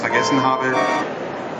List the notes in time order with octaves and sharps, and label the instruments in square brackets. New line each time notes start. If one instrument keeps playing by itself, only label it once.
[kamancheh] A3 C6 [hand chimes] A#5
[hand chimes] D4 F#5 A#6 [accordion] D#4 D6 [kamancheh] E5 C#6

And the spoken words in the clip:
vergessen habe.